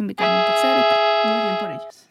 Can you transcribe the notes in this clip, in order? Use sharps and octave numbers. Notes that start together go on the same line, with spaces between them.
G#4 E5